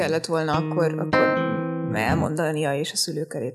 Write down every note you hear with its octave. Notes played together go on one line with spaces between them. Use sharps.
D#3
C4 D#4
E3
F2 C#3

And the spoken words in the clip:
kellett volna akkor, akkor elmondania, és a szülők elé.